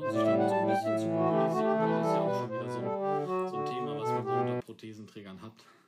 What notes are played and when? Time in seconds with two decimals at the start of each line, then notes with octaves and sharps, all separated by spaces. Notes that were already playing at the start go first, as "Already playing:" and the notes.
0.01 A2 C5
0.14 D5
0.26 G3 E5
0.39 F#5
0.51 A2 A5
0.67 G5
0.76 A2
0.84 E5
1.01 E3
1.17 F#4
1.26 A3
1.33 G4
1.50 A3 F#4
1.63 G4
1.75 E3 A4
1.88 B4
2.01 G3 A4
2.25 B2 B4
2.49 B2 C5
2.66 B4
2.75 G3
2.83 A4
3.00 D3 G4
3.24 F#3 F#4
3.49 D3 F#4
3.73 D3
3.99 B2 A4
4.23 B2 G4